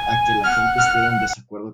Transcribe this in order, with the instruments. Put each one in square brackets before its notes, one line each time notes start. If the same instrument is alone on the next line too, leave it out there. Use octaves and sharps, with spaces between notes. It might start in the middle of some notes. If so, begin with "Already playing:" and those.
Already playing: [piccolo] G#5
[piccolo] F#5 [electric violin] F6
[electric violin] F6